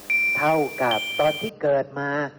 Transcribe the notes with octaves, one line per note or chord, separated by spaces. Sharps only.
D7
G7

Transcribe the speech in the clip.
เท่ากับตอนที่เกิดมา